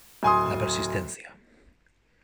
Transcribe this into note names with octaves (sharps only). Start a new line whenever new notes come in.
D1 G#5 C6 D#6